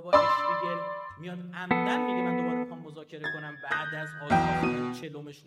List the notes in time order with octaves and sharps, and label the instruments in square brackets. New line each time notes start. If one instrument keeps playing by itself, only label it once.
[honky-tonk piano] D5 B5 C6 E6
[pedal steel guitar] B3 A4
[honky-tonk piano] G#6 A6
D#6 F#6 G6 A#6
B1 E2 G5
B2 D#7